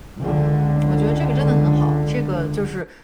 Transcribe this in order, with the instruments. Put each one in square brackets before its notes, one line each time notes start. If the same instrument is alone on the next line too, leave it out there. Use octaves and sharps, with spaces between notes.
[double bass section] C#2 D3